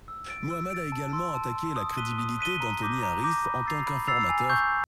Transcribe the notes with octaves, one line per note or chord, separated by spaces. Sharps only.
E6
A6 D7
E6
A6 D7
A5
C6 E6
A5
C6 E6
D#6
F#6 B6 D#7 G7
D#6
F#6 B6 D#7 G7
A#5
D6 G6 A#6
A#5
D6 G6 A#6
B5
E6 A6 C7 F7
B5
E6 A6 C7 F7
G#5
C#6 E6 G6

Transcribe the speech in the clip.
Muhammad a également attaqué la crédibilité d'Anthony Harris en tant qu'informateur